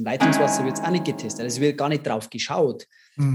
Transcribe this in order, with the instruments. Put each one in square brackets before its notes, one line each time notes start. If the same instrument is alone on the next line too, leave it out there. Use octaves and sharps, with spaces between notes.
[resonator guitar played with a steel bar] D#3 F#3 G#3 C4 C#4 E4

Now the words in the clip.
Im Leitungswasser wird es auch nicht getestet. Also es wird gar nicht drauf geschaut, mhm.